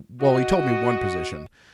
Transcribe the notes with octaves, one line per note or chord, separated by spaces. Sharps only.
F#4 D#5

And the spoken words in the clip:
Well, you told me one position.